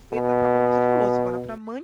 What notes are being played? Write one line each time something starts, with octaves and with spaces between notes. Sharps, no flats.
B2